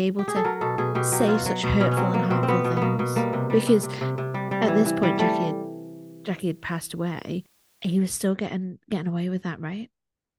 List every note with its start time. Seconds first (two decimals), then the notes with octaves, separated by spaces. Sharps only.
0.19 G4
0.28 G#4
0.36 A4
0.44 F#3 A#4
0.61 B2 A4
0.78 B2 G#4
0.95 B2 G4
1.12 F#3 G4
1.20 F#4
1.27 F#3 F4
1.34 F#4
1.46 F#3
1.63 B2
1.80 B2 C#4
1.91 C#4
1.97 F#3 C4
2.14 F#3 A#3
2.30 B2 C4
2.43 C4
2.48 B2 B3
2.64 B2
2.77 B2 A#3 B3
2.99 B2
3.16 G3 A#3
3.33 C3
3.50 G3
3.67 C3
3.83 C3
4.01 C3
4.18 C3
4.34 G3
4.51 G3
4.68 E3
4.86 E3
5.03 G3
5.19 G3 A3